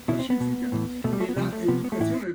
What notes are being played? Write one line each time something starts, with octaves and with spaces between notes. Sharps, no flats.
B2 E4
C4
B3
B2
A2 E3
B2 A3
G3
A3
B3
C3 F3 G3
A3
C3 F3 B3
B3
A3
A2 E3 E4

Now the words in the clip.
pacifica e l'educazione